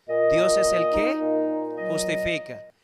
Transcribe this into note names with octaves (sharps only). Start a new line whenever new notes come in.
A#2 D#5
A#2
A#2
D#4
A#2
A#2
F#3 D#5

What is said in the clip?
Dios es el que justifica.